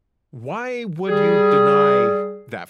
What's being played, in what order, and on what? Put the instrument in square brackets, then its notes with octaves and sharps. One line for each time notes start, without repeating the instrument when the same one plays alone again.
[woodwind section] G3 G#4